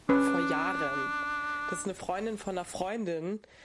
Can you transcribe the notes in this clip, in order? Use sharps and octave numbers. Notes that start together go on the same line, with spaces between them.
C#4 D4 B4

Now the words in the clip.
vor Jahren. Das ist eine Freundin von einer Freundin,